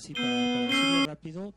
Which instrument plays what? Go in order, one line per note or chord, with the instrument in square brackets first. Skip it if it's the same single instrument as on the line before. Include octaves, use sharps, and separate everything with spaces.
[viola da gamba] B3 [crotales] E6 G6 C7 D#7 G7
[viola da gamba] C#4 [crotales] E6 G6 C7 D#7 G7